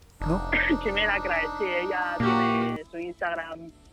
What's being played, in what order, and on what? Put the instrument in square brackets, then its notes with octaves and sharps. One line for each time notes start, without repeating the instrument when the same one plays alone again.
[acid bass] F1 [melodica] D4 D#4
[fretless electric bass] A#2 [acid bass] A#3 [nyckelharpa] F#4 G4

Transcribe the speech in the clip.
¿no? Ximena Crae, sí, ella tiene su Instagram